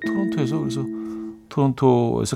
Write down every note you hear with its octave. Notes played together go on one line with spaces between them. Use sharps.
A3 E4 A#6